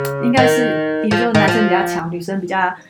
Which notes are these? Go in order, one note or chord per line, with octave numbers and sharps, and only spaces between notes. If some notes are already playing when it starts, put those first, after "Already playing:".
Already playing: C#3
D#3
F3
D#3
F3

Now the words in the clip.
应该是比如说男生比较强，女生比较